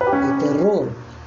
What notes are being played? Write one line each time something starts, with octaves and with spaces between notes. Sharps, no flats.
B4
G4
C#4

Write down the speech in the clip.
e terror